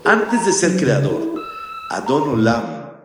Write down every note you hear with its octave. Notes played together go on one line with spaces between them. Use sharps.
G#4
A#5
F#3
C#3
E4
E6
A#5
A#2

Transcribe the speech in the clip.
antes de ser creador. Adón Olam,